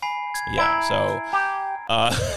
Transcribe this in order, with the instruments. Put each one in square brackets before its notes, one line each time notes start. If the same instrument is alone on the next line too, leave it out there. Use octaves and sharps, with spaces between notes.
[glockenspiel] G#5 B5 C7
G#6
[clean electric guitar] E4 [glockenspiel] A#5 G#6 D7
[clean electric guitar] G4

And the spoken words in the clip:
Yeah. So. Uh,